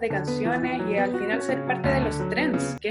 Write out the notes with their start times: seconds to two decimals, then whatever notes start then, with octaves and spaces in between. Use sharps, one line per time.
0.10 D3
0.27 B3
0.45 E3
0.63 E3
0.79 F#3
0.97 B3
1.14 F#4
1.32 C#4
1.49 C#3
1.67 F#3
1.84 D2
2.02 D3
2.20 F#3
2.37 B3
2.54 C#3